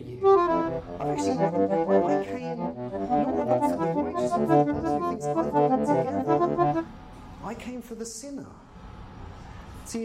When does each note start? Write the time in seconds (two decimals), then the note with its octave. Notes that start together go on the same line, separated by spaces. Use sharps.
0.23 G4
0.35 F4
0.47 F2 E4
0.63 C3 E3
0.81 F2
0.99 D3
1.16 G2 D4
1.28 C4
1.33 E3
1.39 G3
1.50 G2 F3
1.68 E3 G3
1.86 G2 G3
1.96 F3
2.03 D3 G3
2.21 G2
2.38 E3
2.56 E2 F3
2.73 B2
2.90 G2 G3
3.08 D3 B3
3.25 E2 C4
3.37 D4
3.43 B2
3.49 C4
3.60 F2 D4
3.78 E3 E4
3.95 E2 D4
4.12 B2 F4
4.30 D2 F4
4.47 D3 E4
4.65 D2 D4
4.82 D3 E4
4.99 F2 F4
5.18 D3
5.35 D2 E4
5.52 D3 D4
5.69 D2 C4
5.87 C3 E3 D4
6.04 G2 C4
6.16 C4
6.22 D3
6.28 E4
6.39 D2 F4
6.57 D3 F4
6.74 E4